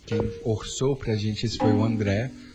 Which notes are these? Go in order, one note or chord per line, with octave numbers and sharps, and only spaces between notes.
A#4
B3 D4 C5 G#5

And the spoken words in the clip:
Quem orçou pra gente isso foi o André,